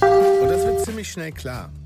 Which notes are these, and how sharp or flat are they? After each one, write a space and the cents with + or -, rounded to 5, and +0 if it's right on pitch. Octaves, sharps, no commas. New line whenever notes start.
G4 +0 F5 +0